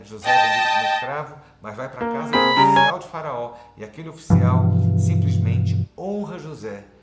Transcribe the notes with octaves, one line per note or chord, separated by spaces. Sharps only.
D#5 G5 A5
A#3
A#3 C4 G#4 B5
C#3 G3 A#5
C#5 G#5
G2 B2 E3 F3